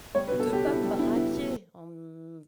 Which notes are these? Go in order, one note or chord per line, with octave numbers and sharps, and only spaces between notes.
G3 C#5
B4
B2
A4
B3 G4
B2 E4
G3
B2 E4
B3 E4
B2